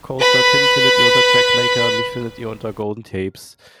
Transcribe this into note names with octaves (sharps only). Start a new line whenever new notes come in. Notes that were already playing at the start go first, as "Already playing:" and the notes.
B4 B5